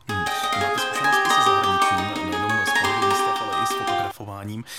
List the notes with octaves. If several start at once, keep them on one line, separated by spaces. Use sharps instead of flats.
G#4
D#5 G5
D#5
F5
G#4
C5 G5
D#5
G#5
G4
C6
D#5 A#5
G4
G4
D#4 C#6
D#4
D#4
G#4
C#5
C#5 G#5
A#5
G4 C6
G4
A#5
G4
G4
D#5
G4
F4